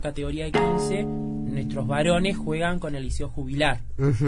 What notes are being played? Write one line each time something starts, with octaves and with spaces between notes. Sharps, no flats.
D2 G#4 F5 A#5